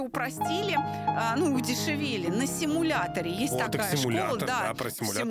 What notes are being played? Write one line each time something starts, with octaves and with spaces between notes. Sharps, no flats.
D#3
G#2 G#5
F5
D#3
G#5
G#2
D#3 G#5
G#2
D#3
G#2
C#3
F3
C#2
C#2
D#3 F5
G#2
D#3
G#2
C#3
F3
C#2
C#2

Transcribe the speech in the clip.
упростили, а, ну, удешевили. На симуляторе есть Вот, так такая симулятор, школа. да, про симулятор